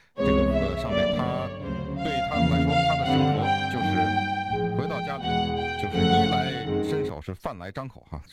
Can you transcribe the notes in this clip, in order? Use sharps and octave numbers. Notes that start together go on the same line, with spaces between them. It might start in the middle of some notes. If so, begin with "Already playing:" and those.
C2 C3 E3 G#3 B3 C#5
E5
G1 F#2 D3 G3 A#3 D5
C#5
D2 C#3 F#3 C5
F5
E2 C#3 F3 A#3 F5
F5
G2 D3 G3 C4 F#5
G5
G2 D#3 F#3 A#3 G5
A1 A2 F3 G#3
G5
E2 B2 G#3 F#5
G5
G1 F#2 C#3 F3 A3 F#5
F#2 D#3 G#3 C4